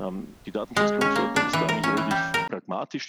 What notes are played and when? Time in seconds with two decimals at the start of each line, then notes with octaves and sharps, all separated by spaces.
0.76 G#3
1.01 C#4
1.16 A#3
1.36 D4
1.53 E3
1.69 A#4
1.83 C#4
1.97 E3
2.11 G3
2.34 A#4